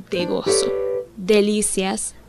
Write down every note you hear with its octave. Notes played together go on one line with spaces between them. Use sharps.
D4 C5
G4 A4 B4 C#5 D5 F5